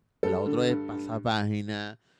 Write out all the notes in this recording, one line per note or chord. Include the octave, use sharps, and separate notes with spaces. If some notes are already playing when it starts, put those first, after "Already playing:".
G3 A4
D3
G2
G2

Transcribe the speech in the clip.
Pero la otra es pasar página,